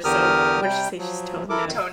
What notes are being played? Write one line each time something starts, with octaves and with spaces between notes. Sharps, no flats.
E2 D3 G4 A#4 D#6 F6
C3 G3 G5
F3 F#3
E4 A4 A#4 D6
F2 D#3